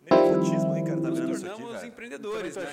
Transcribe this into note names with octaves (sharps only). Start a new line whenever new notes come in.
D#3 F3 G3 C4 E4